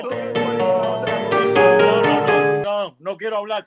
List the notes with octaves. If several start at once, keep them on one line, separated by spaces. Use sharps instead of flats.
A#2
A#2 A4
F#3
A3
A#2 A4
A#2 G4
F#3 G#4
G#3 A#4
D3 A4
D3 G#4